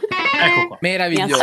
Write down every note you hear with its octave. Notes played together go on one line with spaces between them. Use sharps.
F#4
E4
C#5
D4
F4